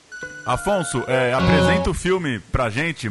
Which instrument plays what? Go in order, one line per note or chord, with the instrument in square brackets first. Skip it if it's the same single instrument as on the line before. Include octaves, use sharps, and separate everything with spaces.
[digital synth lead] F#6
[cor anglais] F5
[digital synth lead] B4
[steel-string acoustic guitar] F2 [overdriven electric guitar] F#3 [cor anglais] C#5 [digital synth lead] G#5